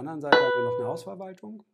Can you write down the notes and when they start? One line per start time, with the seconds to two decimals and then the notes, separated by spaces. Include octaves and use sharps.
0.32 B4